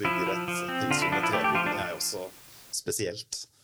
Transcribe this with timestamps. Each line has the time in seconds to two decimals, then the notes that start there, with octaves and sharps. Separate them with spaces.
0.05 F3 E4
0.27 F3
0.48 F3
0.68 C4
0.91 D3 F4
1.02 E4
1.12 F3 D4
1.23 E4
1.33 A3 G4
1.44 G4
1.55 F3 F4
1.66 D4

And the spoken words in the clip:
bygger et prisvinnende trebygg, det er jo også spesielt.